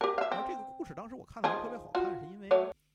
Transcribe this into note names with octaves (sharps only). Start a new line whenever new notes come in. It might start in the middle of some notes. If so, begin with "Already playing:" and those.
G4 A#4
E5 F5
C4
D#3 F3 G#4
F4 F#4
F#3 A3 C#5